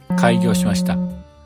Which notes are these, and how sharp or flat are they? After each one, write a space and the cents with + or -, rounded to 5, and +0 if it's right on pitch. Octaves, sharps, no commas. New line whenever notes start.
F#3 -45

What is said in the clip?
開業しました。